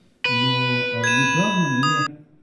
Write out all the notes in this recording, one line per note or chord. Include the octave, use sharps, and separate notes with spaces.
B4
G#6 E7
D#6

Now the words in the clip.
Но а, недавно мне